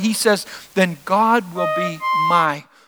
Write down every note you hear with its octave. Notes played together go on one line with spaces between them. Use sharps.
D#5
C6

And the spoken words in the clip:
He says, Then God will be my